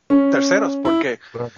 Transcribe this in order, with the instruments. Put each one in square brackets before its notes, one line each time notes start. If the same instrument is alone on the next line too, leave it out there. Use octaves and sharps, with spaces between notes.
[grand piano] C#4
E4